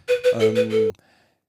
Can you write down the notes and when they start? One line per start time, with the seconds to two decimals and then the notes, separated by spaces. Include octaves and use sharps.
0.08 B4
0.24 B4
0.40 A4
0.56 B4
0.71 A4